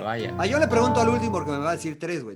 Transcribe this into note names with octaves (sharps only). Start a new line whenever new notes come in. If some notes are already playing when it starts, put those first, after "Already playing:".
F#2 B2 F4
A3 D4